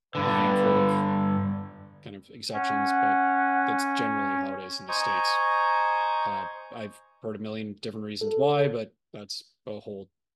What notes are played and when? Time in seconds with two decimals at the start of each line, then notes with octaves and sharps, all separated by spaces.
0.15 G2 D3 B4
2.53 C#4 F#5
4.89 C5 D#5 G#5 A#5 C#6
8.21 A4